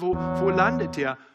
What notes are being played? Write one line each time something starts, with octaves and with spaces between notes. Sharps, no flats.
E2 F#3